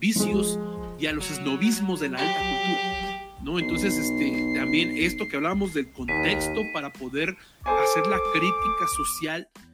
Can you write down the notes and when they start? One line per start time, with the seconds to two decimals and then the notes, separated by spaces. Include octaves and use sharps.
0.16 F3 G#3
1.20 F#3
2.17 G4
3.60 B1 C7
6.08 D#2 B6 D#7
7.66 A4 C5 G#5 D6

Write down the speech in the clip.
vicios y a los esnovismos de la alta cultura. ¿No? Entonces, este, también esto que hablábamos del contexto para poder hacer la crítica social